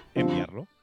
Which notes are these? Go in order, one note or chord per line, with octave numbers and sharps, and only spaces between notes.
D3 F3 C4